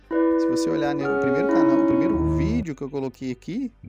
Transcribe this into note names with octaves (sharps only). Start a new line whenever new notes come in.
E4 B4 D5
C#4 G#4 F#5 F6
D#4 E4
D#2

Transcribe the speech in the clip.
Se você olhar o primeiro canal, o primeiro vídeo que eu coloquei aqui,